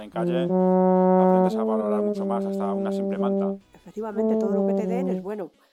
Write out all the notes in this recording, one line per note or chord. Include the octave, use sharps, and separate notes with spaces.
F3
F#3
A3
G#3
G3
G3
A3
G3
F#3